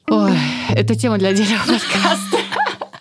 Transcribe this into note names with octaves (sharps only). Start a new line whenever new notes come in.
D#4
B3
A2
G#6
G3